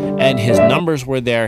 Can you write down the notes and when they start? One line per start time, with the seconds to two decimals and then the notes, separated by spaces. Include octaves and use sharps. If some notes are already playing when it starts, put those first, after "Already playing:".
Already playing: D3 G3
0.19 E5
0.49 D3 G3 D5
0.57 E5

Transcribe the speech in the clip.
and his numbers were there.